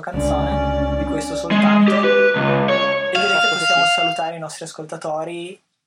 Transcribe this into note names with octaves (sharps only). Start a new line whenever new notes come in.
C#2 D3 C#4 D5
G#3
G4
B4
C#2
C#5
F5